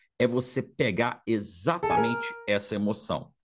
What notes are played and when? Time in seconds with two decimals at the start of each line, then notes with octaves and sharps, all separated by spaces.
1.83 A4
1.90 G#5
1.97 A#4